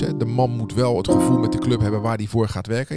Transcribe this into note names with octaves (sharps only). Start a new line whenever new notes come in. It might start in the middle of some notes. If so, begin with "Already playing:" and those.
Already playing: D3 G3 D4 F4
F3 C4 D#4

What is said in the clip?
Hè. De man moet wel het gevoel met de club hebben waar hij voor gaat werken.